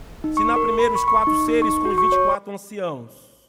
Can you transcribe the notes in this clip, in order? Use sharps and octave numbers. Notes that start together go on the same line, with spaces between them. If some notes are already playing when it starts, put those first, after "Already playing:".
D#4
C#6
A#4
B5
C#6
C#6
D#4
D#4
C#6
F#4
C#6
C#5